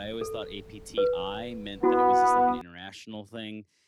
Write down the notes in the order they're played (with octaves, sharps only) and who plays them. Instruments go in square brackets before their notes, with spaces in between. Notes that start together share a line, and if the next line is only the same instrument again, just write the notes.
[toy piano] A4
B4
[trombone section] B3 [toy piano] E4 F#4